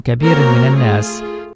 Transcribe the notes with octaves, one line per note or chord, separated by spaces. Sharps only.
A#3 C4 F#4 A#4 C#5
A3 F4 G#4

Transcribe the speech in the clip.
كبير من الناس.